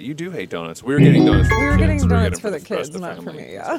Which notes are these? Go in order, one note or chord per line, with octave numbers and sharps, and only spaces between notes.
C#3 E3 G3
C4 D#4 F#4
A1 E2 B2 G#6
A4 C#6 G#6 C7
A#1 F#2
F2